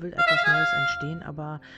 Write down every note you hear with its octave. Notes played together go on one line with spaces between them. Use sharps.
F5
E5
F5
G#4
F5